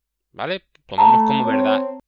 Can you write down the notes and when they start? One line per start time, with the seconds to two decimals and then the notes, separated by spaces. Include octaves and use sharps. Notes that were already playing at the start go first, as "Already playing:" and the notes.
0.98 A3 A5 A#5
1.46 C4 C#5